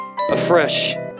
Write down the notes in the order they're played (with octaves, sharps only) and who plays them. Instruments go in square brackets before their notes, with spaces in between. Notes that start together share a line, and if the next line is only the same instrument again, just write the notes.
[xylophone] D5
[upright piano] C2 C3 E3 [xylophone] D#5
[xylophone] D#5
E5
D#5
E5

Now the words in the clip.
afresh,